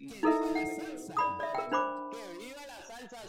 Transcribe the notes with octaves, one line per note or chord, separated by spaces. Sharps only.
D#4 E4 A4 A#4 D#5 E5
F#5
D5 B5 D#6
D5 E5
A#4 G5
D4 C5 B5 D6